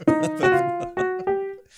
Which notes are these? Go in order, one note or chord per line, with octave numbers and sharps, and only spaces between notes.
D#4
F#4
F4
F#4
G4